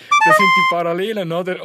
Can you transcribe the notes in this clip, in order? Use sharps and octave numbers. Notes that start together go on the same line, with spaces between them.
D6
A5
D#5
C6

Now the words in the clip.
das sind die Parallelen, oder?